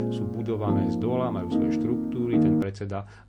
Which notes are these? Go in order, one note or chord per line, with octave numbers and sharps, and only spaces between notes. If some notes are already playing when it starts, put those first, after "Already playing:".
Already playing: A#2 G#3 C4
F2 F3 A#3 D#4
F2 D#3 A#3 D#4
D#2 D#3 A#3 D#4